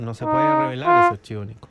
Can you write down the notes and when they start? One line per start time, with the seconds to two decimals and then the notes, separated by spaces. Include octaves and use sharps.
0.23 D#4
0.86 F4